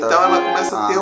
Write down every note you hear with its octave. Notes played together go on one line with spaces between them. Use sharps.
C#4 F4 G#4 G5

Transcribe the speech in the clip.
Então ela começa a ter Ah.